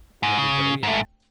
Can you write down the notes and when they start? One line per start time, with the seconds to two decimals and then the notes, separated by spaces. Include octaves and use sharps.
0.23 G#2
0.38 C#3
0.83 G#2 A3